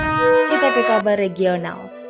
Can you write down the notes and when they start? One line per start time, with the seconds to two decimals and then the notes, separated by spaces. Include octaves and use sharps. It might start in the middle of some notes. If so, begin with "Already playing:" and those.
Already playing: D#4
0.18 B4
0.50 F#4 D#5
0.82 D#5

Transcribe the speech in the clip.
Kita ke kabar regional.